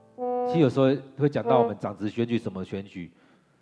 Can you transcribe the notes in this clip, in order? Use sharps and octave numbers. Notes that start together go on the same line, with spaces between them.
B3
A#3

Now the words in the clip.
其实有时候会讲到我们长子选举什么选举，